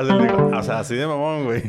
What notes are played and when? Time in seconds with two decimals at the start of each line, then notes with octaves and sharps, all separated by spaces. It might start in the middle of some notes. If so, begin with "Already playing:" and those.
0.10 G3
0.19 A#3
0.29 G3
0.38 D3